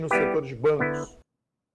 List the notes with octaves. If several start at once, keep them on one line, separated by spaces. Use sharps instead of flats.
G3 B3 E4 G4 B4
D3 B3 E4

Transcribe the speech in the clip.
no setor de bancos?